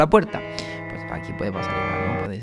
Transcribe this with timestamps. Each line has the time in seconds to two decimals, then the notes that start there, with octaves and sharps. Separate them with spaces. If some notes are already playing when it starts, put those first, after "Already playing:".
0.25 G#2 E3 G#3
1.51 F#2 D#3 G3